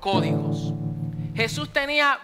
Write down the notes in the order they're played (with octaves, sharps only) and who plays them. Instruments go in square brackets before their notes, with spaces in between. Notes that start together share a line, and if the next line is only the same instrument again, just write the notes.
[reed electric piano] A2 D3 E3